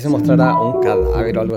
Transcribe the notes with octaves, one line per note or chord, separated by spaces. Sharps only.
D4
E3
B5
E5
F#4
A#4
A#1
F4
F#3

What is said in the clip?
se mostrará un cadáver o algo